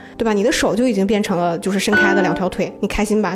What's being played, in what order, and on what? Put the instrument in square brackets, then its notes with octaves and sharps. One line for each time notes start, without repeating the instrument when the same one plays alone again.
[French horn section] D4 F4 [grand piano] F#6